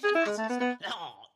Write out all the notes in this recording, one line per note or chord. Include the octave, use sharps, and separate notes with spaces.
G#4
E4
G#3
A3
B3
B3